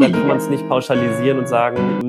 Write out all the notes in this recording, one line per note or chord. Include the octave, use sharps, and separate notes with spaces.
E3 G#3 C4 D#4 A#4
C#3 E3 A3 C#5
D3 G3 C4 B4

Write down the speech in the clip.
da kann man es nicht pauschalisieren und sagen,